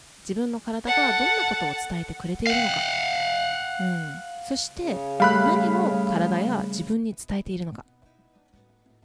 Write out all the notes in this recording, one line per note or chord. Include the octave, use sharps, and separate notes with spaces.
A4 F#5
F5 F#5
C#3
G3 A3 F5 B5 F#6